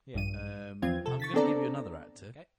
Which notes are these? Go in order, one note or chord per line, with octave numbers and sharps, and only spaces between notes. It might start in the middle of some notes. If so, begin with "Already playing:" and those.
A#1 G2 D#7
E2 F3 C4 F4 G#6
C3 A4
C#6 A6 B6
B3 C4 D4 A4 D5 A#5